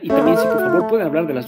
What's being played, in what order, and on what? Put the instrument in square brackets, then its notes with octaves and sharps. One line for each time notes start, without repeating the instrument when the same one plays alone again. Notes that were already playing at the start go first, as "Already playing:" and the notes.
[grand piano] A3 [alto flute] C#4
[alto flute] A#3
[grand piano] A3 [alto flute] C4
[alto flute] A#4
C5
A#4
F#4
F4
A3